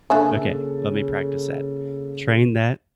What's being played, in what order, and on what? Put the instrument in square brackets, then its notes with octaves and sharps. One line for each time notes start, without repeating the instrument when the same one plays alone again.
[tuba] C#3 [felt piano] A#3 A4 [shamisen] D4 E5 G#5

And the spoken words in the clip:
Okay, let me practice that. Train that.